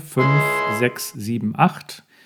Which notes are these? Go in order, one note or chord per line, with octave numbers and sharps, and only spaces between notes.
C#2 G#3 E4 C6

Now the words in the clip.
5, 6, 7, 8,